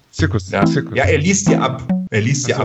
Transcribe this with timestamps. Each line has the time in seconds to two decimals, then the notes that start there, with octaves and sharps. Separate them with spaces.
0.19 F#2
0.62 E3 A3 C4 E4
1.04 F#2
1.47 E3 A3 C4 E4
1.89 F#3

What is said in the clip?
Zirkus, Ja, Zirkus. ja er liest dir ab. Er liest dir Ach so.